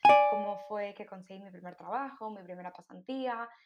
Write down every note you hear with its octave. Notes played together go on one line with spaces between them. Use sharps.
D5 G#5